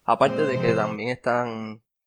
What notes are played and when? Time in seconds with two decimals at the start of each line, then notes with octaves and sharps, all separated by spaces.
0.22 A#2 G#3 C4 C5
0.53 C3 F3 G#3 C4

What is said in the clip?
Aparte de que también están.